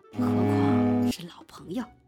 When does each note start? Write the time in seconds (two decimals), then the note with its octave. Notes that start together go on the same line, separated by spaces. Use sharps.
0.18 G#2 B3
0.45 C#4
0.71 B3